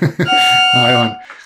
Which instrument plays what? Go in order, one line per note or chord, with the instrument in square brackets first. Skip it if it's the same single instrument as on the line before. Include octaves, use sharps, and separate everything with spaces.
[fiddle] F#5 F6